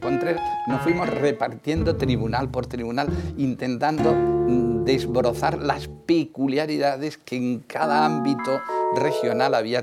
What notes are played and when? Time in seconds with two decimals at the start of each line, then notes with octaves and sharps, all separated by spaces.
0.02 F4
0.37 G#5
0.70 C#3
0.88 C7
1.04 A3
1.77 F2 G#2 G#3 A3
1.98 D2 G2 B2 D3
3.08 E2 D#3 F3
3.98 D2 F4
7.82 A#3 F#4 G#5 D#6 G#6
8.39 B5 D6 E6 G#6 C7
8.69 F#4 A4 D#5 A#5
9.05 G#4 A4 B4 D#5 E5